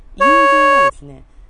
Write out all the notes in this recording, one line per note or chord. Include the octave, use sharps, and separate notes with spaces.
C#5